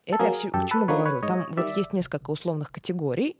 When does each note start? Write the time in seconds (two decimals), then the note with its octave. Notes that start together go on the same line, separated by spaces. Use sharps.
0.12 A4
0.19 F#3 A#3 G#4 A#4
0.54 F#2 G4 A4
0.71 A4 B4
0.88 D3 F3 A#3 D#4 B4 C#5
1.05 B4 C#5
1.22 G#2 C#5 D#5
1.57 D#3 G3 D5 E5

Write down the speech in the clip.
Это я все к чему говорю? Там вот есть несколько условных категорий.